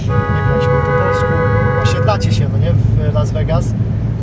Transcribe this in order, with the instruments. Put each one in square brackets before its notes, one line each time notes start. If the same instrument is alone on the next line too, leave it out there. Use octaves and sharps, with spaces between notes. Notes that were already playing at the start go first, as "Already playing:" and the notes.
[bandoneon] G#4 C#5 [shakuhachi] B4